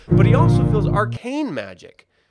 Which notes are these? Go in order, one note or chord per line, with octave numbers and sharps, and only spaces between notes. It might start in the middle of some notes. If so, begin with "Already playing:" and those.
G#1 A#2 D3 F3